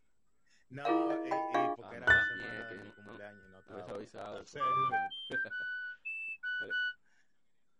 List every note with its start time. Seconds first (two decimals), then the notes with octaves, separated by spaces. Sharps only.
0.85 E4 F4 G#4 A#4 F5
1.10 D#5
1.31 D#5 G5 B5
1.54 D4 F4 G#4 D#5 F5 C#6
2.07 F#6 A6
4.60 D6
4.91 G5
5.11 G7
5.33 G6
5.50 F#6
6.05 E7
6.43 F#6
6.70 F#6